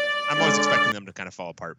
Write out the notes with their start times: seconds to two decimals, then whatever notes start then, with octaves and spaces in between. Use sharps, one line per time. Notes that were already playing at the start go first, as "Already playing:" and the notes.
Already playing: D5
0.36 D3 G#3 C#4